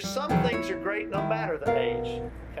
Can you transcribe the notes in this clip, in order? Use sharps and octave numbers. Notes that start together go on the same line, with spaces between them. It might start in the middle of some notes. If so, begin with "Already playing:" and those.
G3
D#2 B2 D#3 E3 F#3 G#4
E4 C#5
D#3 E4
B2 A#4 F5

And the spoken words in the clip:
some things are great no matter the age. Can